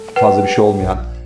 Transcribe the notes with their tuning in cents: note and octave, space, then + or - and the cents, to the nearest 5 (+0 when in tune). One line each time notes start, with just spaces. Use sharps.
B4 +0 F#5 +45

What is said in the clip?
fazla bir şey olmayan